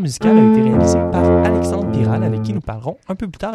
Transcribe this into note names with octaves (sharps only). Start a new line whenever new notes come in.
A3
F2
F2
A2